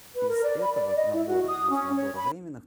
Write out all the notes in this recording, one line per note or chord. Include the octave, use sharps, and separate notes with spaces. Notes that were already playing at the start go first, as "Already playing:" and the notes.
B4
A#4
D5
B5
D5
D#5
E4
F#4
D#6
C#4
C#5
B5